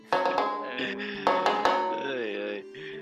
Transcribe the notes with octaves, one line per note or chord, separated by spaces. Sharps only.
F#3
F#3
G#3
F#3
G#3
F#3